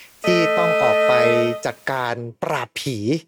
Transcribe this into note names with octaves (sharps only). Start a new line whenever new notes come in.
A3 D#5